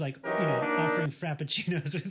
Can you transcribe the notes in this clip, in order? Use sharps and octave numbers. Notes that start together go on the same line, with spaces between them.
E3 F#3 C#4 D#4 G4 A#4
A#3 D4 D#4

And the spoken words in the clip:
like you know offering frappuccinos